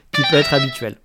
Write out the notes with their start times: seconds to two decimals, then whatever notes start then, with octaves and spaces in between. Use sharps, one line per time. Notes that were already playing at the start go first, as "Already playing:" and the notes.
0.14 D5
0.24 G5
0.33 A#4
0.42 E5